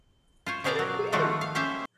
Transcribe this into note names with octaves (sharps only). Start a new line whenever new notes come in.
F4 C5 C#5
B2 G4 G#4 A#4 D5 A#5
F#3
D#3 F3 G3 A3 F4 F#4
F5
A#3 C#4 G4 C5 E5 G5